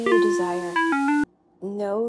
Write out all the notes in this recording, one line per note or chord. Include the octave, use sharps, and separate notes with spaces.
G4
F4
E4
C#4
D4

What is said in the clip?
you desire? Know